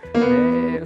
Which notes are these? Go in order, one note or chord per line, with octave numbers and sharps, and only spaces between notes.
A#3
B3